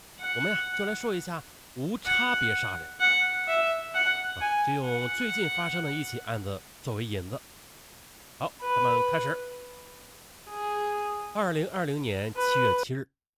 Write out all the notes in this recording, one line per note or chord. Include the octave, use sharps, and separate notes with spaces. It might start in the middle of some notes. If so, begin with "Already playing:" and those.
F#5
F#5
F#5
E5
F#5
G#5
F#5
B4
G#4
B4